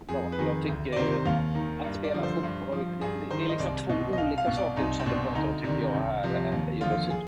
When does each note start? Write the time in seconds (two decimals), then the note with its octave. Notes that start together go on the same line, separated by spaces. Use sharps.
0.09 F2 G#4
0.32 B4
0.39 D#3 G#4
0.68 D2
0.92 D5
0.96 C3 D#3 C5
1.26 D#2 F5
1.55 D#3
1.84 G2
2.04 D5
2.14 D3 F3
2.23 C5
2.43 G2
2.72 F3
3.01 G2 G#4
3.30 D#3 C5
3.49 D#5
3.59 C2 D5
3.89 B2 D#5
4.13 D#5
4.18 C2 F5
4.38 F5
4.47 B2
4.57 D5
4.76 C2 D#4
4.99 C4
5.06 B2 D4
5.35 D2 D#4
5.64 C3 D#3 D4
5.94 C2
6.23 C3 F3
6.52 D#2
6.81 D3 F3 F4
7.10 G#4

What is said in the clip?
Då. Jag tycker ju att spela fotboll, det, det, det, är liksom två olika saker som du pratar om tycker jag här Julius.